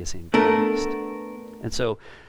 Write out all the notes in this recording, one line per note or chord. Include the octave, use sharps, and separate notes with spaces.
A3 B3 D4 A#4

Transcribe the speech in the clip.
is in Christ. And so,